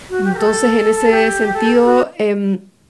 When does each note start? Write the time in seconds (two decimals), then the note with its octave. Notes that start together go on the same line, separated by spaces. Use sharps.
0.10 F#4
0.24 G4
0.35 A#4
0.38 A4
0.96 A4
1.11 G4
1.54 A4
1.84 F#4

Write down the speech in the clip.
Entonces, en ese sentido, em,